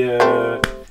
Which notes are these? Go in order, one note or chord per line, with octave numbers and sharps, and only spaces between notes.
G3 A3 C4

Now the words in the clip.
euh,